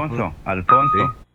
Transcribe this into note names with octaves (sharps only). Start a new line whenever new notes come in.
D#6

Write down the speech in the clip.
Alfonso, Alfonso, Sí,